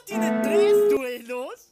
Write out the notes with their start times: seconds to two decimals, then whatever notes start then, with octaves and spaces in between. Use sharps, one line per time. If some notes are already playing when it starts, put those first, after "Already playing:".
0.12 A3 B3
0.47 G#4